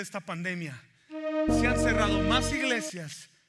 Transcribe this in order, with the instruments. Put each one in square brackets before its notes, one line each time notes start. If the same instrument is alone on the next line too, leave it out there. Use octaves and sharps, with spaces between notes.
[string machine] D#4 D#5
[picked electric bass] F#1 A#3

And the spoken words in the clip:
esta pandemia. Se han cerrado más iglesias